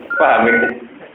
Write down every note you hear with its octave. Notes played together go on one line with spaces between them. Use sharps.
F6
C#5 F#6
F#6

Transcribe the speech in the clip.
paham ya?